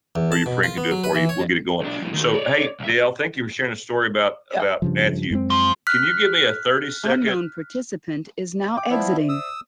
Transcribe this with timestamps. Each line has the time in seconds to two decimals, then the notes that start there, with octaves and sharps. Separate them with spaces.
0.15 E2
0.32 A5
0.46 B2
0.63 F4
0.77 B3
0.91 F#3
1.04 B4
1.15 E3
1.29 C#5
1.81 B1 D4
2.02 F2 A2
2.14 D#3 A3
2.34 C#5 D5
2.80 B1 E5
4.82 G2 C#3 F3
5.31 F#2 G#3 C4
5.50 F3
5.87 F6 F#6 B6
8.77 G5 D6
8.91 F3 B3 E4 C5 D5 E5
9.29 D#6 E6